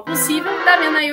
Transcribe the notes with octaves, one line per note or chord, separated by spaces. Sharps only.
E3 C4 B4
F4
E4 F#4 A#4
F4 G4 A#4 C5 C#5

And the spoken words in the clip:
possível, tá vendo aí